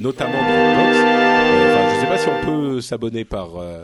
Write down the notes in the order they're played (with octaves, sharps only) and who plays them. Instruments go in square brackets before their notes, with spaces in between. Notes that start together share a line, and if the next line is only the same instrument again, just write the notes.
[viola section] D#3 B3 G4 F5 A5